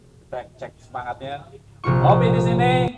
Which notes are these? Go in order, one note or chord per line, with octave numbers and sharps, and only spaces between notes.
A#1 C3 F4 C#6